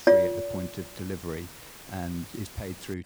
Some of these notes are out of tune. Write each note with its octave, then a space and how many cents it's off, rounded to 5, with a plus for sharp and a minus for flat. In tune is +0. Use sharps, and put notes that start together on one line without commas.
F4 +0 D5 -45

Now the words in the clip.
free at the point of delivery and is paid through